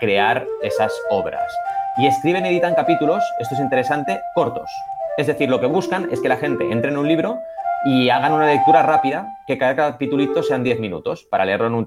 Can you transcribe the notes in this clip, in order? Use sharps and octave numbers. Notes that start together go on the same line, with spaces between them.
G4
A4
D5
C5
A#4
E5
F5
G5
G5
G5
E5
C5
E5
F5
E5
F5
G5
F5
G5
G5
F5
F5
G5
G5
E5
D5
E5
D5
F4
E4
F4
G4
A4
F4
D5
E5
G5
F5
F5
G5
A5
G5
A4
G4
A4